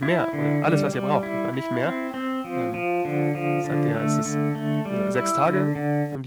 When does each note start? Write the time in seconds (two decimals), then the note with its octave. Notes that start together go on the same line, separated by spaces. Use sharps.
0.03 E4
0.33 D3
0.63 G3
0.94 G3
1.23 E4
1.54 E4
1.83 C4
2.14 C4
2.44 F3
2.74 F3
3.05 D3
3.35 F3
3.64 D3
3.94 A3
4.25 D3
4.55 A3
4.85 G3
5.15 E4
5.46 D3
5.75 D3